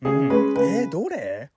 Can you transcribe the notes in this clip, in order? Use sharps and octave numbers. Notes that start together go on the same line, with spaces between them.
C#3 G#4
G#3 C#4 B4
C#3 B4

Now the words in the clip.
うん。えー、どれ？